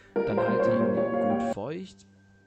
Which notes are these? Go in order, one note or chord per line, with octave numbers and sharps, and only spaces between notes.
G3 A#4
G3
C5
G3
C#5
A#2
G3 C#5
G3 C#5
G3 F5
G3 G5